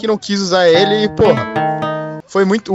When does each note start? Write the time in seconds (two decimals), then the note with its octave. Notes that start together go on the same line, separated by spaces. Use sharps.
0.74 D#3
1.25 A3
1.37 E4
1.56 D#3
1.82 D#4